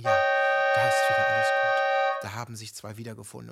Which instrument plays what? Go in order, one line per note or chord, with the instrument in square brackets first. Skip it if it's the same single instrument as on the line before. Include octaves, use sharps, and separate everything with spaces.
[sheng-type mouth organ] C#5 D#5 G5